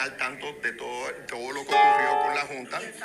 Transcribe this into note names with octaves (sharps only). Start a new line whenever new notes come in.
G#4 A4 D5 F#5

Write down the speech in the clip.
al tanto de todo, todo lo que ocurrió con la Junta